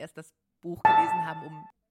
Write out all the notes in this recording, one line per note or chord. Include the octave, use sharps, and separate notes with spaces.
A5